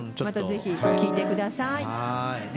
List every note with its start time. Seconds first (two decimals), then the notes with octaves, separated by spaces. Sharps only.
0.83 F#3 D4 G#4 D#5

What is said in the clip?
ちょっとまたぜひはい。聞いてください、はい。